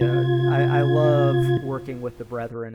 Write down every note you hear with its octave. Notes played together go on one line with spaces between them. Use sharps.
C3 F4 G#6